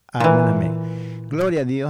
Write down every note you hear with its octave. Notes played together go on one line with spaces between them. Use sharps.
A#2 E3